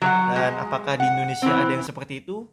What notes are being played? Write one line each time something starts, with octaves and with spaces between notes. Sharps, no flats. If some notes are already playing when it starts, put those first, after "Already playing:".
F#3 C#5 F#5
G#3
F#5
E3 C4